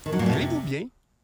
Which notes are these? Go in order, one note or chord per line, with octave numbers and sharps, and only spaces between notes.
D#3
F#3
A#2
B2
C3